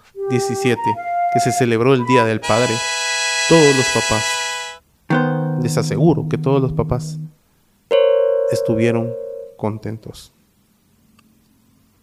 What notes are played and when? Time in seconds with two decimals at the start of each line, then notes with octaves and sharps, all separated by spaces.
0.15 G4
0.76 A#5
0.96 F5
1.99 B5
2.44 B4 E5 G#5
5.10 D#3 B3 C5
7.91 A#4 C5 C#5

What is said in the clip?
17, que se celebró el Día del Padre, todos los papás, les aseguro que todos los papás estuvieron contentos.